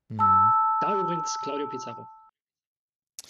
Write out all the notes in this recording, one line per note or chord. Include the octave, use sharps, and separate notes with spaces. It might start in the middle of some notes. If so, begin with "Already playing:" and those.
A5 E6